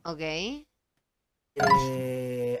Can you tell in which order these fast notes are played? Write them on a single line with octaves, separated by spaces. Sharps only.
F#5 F5 A5 B5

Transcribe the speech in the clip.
Ok. Eh,